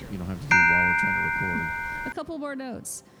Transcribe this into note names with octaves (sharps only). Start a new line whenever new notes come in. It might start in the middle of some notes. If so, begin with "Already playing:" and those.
A#5 F#6 G6 C7 D7